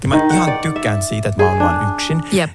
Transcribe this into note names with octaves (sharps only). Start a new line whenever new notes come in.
D#3
F#5
D5
E5
G#4
D4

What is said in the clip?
Ja mä ihan tykkään siitä, että mä oon vaan yksin. Jep.